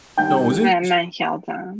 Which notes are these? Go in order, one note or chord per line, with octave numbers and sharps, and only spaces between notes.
D#3 G3 D#4 G5 G6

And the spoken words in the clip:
那我是慢慢嚣张。